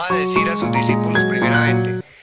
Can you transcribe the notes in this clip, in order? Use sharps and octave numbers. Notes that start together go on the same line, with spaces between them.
F#3 C#6
G#3 C#6
A#2
A#5
G#3
F#3 G#6
A#2
F#6
F#3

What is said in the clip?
a decir a sus discípulos primeramente,